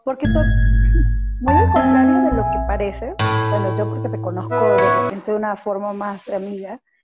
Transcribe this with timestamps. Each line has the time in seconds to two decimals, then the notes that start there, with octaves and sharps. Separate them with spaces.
0.25 G1 A2 G#6
1.48 F2 A5
1.76 C4 E5 G#5
2.32 A#1
3.19 A2
4.51 B3 B4 E5
4.78 C#5